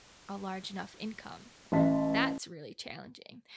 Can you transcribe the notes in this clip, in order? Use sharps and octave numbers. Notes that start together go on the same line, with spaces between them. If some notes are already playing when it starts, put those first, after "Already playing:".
A1 E5 A5 B6